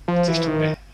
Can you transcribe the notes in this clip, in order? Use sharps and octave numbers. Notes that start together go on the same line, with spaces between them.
F3
E3
D#3